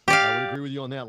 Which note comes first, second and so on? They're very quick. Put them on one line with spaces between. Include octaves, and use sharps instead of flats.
G4 D5 F5